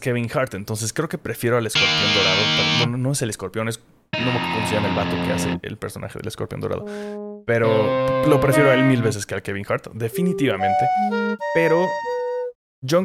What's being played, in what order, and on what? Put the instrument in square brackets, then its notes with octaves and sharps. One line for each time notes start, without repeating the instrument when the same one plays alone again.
[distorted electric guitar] D#3 A#3
F2 D#4
[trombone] G#3
[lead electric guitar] C3 [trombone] C5
[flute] D#4
[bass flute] G4
[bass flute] D5 [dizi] F#5
[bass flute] G#3
[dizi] A#4
[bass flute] D5 [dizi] A#5
[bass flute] B4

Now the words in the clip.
Kevin Hart, entonces creo que prefiero al escorpión dorado. Pero, bueno, no es el escorpión, es. No me acuerdo cómo se llama el vato que hace el personaje del escorpión dorado. Pero lo prefiero a él mil veces que al Kevin Hart, definitivamente. Pero John